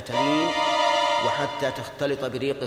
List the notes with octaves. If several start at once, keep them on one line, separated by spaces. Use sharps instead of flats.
D5 D#5 F5 A#5 B5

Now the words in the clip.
تلين وحتى تختلط بريقه